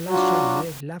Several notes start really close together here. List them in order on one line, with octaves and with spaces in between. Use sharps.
F#3 F#4 F4 D4